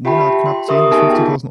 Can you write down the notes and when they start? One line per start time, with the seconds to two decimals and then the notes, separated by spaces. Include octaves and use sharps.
0.05 F4 G4 E5 G5 A5 B5
0.46 C6
0.68 G4 A#4 E5 C#6 D#6
0.91 B3 D#4 G#4 G#5 A5 A#6
1.10 F4 G#4 G5